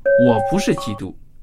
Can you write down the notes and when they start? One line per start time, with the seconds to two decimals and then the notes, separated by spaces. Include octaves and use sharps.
0.06 C#5
0.35 G5
0.78 C#6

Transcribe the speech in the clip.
：“我不是基督。”